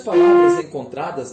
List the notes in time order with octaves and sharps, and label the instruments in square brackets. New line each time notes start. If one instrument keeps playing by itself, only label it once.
[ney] F4